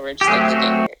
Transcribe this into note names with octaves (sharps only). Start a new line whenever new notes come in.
G4
F#3 A3 C4 G#4
F#4